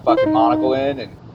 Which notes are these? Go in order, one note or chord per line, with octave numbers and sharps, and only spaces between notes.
E4
C5
D#4